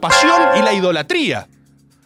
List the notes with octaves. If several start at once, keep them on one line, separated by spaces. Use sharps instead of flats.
C5 C#5 F5 G5 A5 G#6